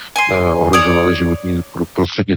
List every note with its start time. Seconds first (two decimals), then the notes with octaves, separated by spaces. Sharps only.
0.16 G#5 C6
0.73 C#5 D5 D#6